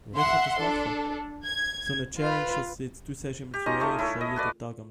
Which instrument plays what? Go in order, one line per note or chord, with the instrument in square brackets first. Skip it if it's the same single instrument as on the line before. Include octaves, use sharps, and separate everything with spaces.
[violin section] E5 F#5 C6
D4 A4
G#6
F4 B4
[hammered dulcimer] G4
C#4 D#4 F4 D#5
A3 G#4
E4 A4 C#5
D#5
F#4 B4 D5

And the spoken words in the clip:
Ich wir können das machen. So eine Challenge, dass jetzt, du sagst immer so, ey, ich stehe jeden Tag am